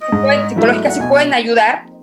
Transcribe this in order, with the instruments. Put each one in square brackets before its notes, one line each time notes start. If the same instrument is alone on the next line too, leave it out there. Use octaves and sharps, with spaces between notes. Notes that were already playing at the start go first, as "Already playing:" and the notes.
Already playing: [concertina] D#5
[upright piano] G#2
F#3 A3 E4
[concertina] F#5
[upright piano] B2 [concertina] G#5
[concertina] G#5